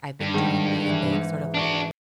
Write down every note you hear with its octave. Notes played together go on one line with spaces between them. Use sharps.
G2
G#2 D#3
E3
G#2
D4 F#4